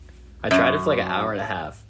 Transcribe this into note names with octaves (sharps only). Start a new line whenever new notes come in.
F#2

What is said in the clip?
I tried it for like an hour and a half.